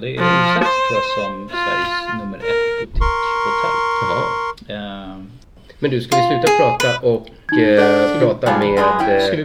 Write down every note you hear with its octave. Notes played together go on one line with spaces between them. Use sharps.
F3
C5
F4
A#4
A#4 C6 C#6
F4
G#4
B4
D#4 G#6
D4 A4 F#5
F4
G3 B3 F4 G#4 A4
E3
F#2 G#3 G#4 B4
A2 C#4 E4 G5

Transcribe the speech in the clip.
Det är utsett tror jag som Sveriges nummer ett boutiquehotell. Jaha. Eh, Men du, ska vi sluta prata och eh, Ska vi- prata med eh, ska vi